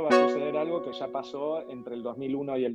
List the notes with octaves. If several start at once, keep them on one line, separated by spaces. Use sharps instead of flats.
B3 F#4 C#5 C#6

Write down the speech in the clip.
va a suceder algo que ya pasó entre el 2001 y el